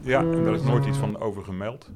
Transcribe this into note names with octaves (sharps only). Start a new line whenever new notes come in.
E3
C#3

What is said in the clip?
Ja, en daar is nooit iets van over gemeld.